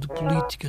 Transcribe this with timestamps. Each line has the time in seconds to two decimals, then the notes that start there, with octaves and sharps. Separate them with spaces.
0.09 C#3
0.13 E3
0.26 C#4
0.34 B3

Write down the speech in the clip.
de política